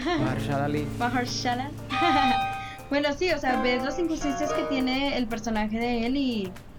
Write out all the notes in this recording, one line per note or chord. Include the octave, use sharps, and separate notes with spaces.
A2 C#3
G5 D#6
C4 D4 E4 C5 G5
F#3 F5
E3 A#4 D5 D#5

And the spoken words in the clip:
Mahershala Ali. Mahershala. bueno, sí, o sea, ves las injusticias que tiene el personaje de él y,